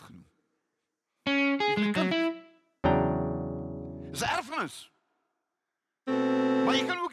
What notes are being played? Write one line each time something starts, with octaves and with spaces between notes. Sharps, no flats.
C#4
G#4
G#3
F#3
E4
E2 C#3 F#3 D4 G5 A#5
B2 A3 C4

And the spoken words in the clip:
genoem. Jy's my kind. Dis 'n erfenis. Maar jy kan ook